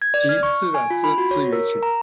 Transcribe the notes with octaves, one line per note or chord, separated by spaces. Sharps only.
G#6
D5
F6
C#6
G#5
F4
B5
F#4
C#5
A#4
A#5